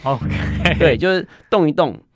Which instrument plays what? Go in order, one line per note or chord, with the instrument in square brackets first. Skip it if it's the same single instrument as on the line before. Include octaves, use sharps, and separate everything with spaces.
[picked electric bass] D2 G2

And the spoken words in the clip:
OK，对，就是动一动，